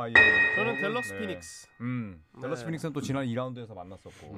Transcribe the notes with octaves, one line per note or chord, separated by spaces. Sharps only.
A#6 D#7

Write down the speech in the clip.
마이애미. 저는 댈러스 네. 피닉스. 음, 댈러스 네. 피닉스는 또 지난 2라운드에서 만났었고.